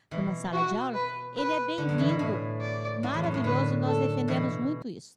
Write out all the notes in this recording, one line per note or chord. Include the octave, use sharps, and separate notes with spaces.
B2 E3
F#4
B4
B4
D3
F#2
B2 E3
B2
A2
D5
A2
E2
F#2
A2
D3 B4
A4
B2 E3